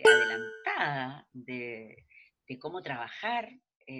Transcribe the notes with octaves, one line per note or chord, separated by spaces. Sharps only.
A4 F#6 G6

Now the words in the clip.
eh, adelantada de, cómo trabajar